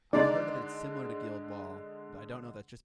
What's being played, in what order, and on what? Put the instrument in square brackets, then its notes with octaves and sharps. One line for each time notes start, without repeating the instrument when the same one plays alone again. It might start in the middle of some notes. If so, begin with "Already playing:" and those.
[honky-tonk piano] D3 G#3 D4 [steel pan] D#4 D5